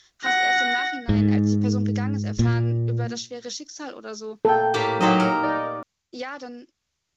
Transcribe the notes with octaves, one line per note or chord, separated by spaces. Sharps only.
F#5 A#6
G#2
A#2
A#2 A4 G5
A2 A#3 G4
F#3 D#4 G4 C5 D#5
A#4
D#4 D5